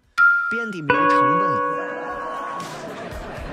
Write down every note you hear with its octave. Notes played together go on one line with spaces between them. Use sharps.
E6 F6
D4 B4 C#5